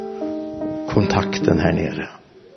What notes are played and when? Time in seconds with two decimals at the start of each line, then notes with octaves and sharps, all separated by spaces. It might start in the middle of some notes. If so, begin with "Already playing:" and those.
Already playing: A3 G4
0.21 D#4
0.61 D#4
1.02 G3
1.41 D#3